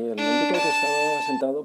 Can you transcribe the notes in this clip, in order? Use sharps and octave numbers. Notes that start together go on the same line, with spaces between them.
D4
A5